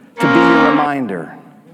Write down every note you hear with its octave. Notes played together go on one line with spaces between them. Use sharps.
A#3 C4 C#4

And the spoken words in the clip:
to be your reminder,